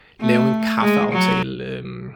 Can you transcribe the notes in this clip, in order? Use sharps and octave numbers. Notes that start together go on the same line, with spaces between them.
A3
G#3
F#3